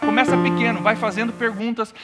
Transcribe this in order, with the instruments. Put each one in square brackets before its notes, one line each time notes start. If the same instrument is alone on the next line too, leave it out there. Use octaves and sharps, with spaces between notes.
[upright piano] D4
F3